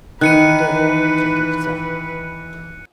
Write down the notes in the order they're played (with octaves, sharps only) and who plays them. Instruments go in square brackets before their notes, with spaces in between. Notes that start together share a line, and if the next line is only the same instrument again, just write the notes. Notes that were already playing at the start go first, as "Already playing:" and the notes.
[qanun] D#3 [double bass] E3 [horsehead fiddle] B4 [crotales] F#6 C#7 D#7